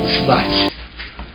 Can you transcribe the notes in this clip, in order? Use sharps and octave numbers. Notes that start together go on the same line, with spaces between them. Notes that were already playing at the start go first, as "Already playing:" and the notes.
Already playing: F2 D3 F3 A3
G2 G3 D4 F4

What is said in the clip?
звать.